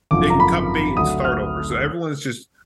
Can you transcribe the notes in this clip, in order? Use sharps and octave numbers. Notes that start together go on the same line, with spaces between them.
G#1 F#2 D3 F3 D6
A#5
B5
D2 D3 F#3 D#6
F6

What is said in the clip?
they can cut bait and start over. So everyone's just